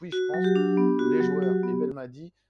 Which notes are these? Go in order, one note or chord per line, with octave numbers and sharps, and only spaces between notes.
F#4
F#3
G4
D4
B3
F#4
F#3
F#4
B3